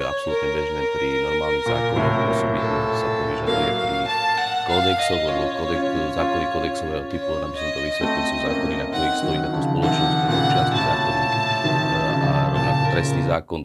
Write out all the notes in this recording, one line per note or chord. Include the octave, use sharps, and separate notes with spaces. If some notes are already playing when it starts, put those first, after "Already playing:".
Already playing: C#5
A#4
A#2
A2 C3
F#3 A#3
A4
F#3 A#3 F5
F5
A5
F#5
F5
D#5
C#4 F4 C#5
C#4 F4
C#4 F4
C#5
D#5
A3 C4
A#3 C#4
C4 D#4 F#5
D#3 F#3
C#3 F3
C3 D#3 F#5
A#2 C#3 F#5
A2 C3 A5
A#2
A2
C3 D#3
C#3 F3
A#2 C#3 A5
A#4
A#2 C#3